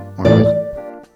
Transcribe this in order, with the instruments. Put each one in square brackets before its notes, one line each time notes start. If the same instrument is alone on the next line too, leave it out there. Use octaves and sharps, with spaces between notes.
[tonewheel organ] A2 E3 A3 [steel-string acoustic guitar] D5